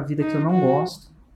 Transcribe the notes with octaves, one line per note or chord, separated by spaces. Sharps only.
D#4
F#4